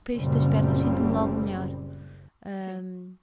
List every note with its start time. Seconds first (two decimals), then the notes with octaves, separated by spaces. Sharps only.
0.12 F#1 A#2 C#3 G3 C4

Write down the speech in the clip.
que para isto das pernas sinto-me logo melhor. Um,